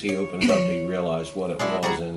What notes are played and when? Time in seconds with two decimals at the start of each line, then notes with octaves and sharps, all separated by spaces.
0.09 C#5
0.49 C#5
1.59 G#3 D4 E4 F#4
1.83 G3 F#4 G#4 A#5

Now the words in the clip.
he opened up, he realized what it was in